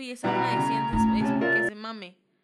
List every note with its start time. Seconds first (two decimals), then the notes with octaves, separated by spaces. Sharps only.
0.24 B2 G3 E4 F#5 A#5
0.56 C#3
0.93 A3 F4 A#5
1.21 C3 C#4 A5
1.41 F4 A#4 D5 E5